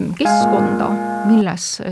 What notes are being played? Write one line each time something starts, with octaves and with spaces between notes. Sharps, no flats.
G#3 F5 G#5
A#2
A#2